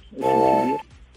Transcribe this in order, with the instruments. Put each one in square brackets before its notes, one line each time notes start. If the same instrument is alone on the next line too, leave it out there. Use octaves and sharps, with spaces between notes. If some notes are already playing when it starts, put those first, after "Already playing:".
[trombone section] C2 [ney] A5